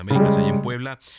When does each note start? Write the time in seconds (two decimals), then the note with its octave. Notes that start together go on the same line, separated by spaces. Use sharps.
0.10 C#3
0.15 G3
0.20 G#3